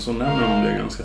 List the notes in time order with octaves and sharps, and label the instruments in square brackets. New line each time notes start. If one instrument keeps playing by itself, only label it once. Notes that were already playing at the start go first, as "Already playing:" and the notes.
[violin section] D#4 A#4 F5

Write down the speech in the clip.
så nämner hon det ganska